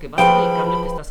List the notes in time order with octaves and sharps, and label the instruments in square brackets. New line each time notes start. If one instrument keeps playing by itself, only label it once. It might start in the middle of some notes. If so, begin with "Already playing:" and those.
[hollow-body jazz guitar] F3 G5 [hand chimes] G#4 B4 C5 [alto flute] B5